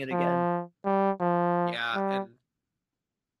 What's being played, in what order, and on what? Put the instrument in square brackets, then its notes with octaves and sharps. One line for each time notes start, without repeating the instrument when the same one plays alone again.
[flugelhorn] F3
G3
F3
G3